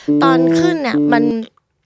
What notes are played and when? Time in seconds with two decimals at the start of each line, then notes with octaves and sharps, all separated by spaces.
0.08 D3
0.22 E3
0.93 D3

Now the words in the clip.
ตอนขึ้นเนี่ยมัน